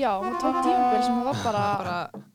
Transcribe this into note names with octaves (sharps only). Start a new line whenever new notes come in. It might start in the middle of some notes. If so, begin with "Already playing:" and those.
F#4
F4
C4
F4
B3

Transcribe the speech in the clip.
já, maður tók tímabil sem maður var bara, bara